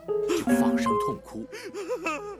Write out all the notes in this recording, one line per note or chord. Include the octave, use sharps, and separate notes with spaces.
G#4 A4
A#3 B3 G4 C#5 F5
G#4 C6